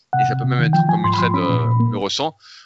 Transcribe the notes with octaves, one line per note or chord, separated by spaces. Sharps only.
C3 F#5
C3
C3
D#3
F3 G5
F3 G#5
G#2 C6
B5
F3 C6
C#4 B5
A#2
A#2
A#3